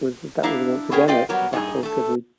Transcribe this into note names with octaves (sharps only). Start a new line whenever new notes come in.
D4 E4 E5 F5 A#5
A3 B3 C#4 G4 G#4 A#4
F4 D5 D#5 F5 G5
F#3 G3 B3 A#4
G2 A#2 D#4 G#4
A3 A4